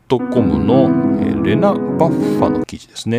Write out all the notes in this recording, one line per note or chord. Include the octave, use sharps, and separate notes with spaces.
B3
G#2
G#2
E3
B3
G#2
G#2
E3
G#3
B3
F#2
D#3
G#3
B3